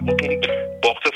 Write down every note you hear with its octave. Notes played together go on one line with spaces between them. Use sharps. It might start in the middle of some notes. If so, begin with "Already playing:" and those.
Already playing: F2 D3 F#3 B3
B4
B4
C#5